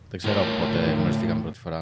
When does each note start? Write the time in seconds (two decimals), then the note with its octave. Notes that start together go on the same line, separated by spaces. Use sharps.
0.24 A2 F4 A#4 C#5 A5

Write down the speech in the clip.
Δεν ξέρω από πότε γνωριστήκαμε πρώτη φορά.